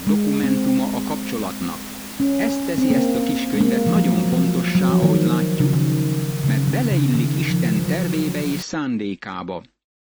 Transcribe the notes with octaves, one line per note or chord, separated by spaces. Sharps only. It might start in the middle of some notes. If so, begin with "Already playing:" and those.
G#3
C4
C#4
C4
A#3
G#3
A#3
F3
F#3
F#3
F3
F#3
F3
D#3
C#3
D#3
C#3
D#3
C#3
D#3
F3
F#3